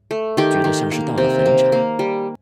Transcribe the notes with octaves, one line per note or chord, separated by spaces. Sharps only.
A3
D#3 G4
D#3
A#3
C3
A#3
A#3
G3